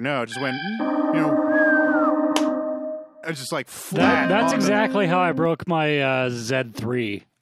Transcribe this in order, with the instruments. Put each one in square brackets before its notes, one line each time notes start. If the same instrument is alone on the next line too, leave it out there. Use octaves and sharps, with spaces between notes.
[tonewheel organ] G5 G6 G#6
[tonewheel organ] C4 D4 D#4 [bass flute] D#5
[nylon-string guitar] C4 D#5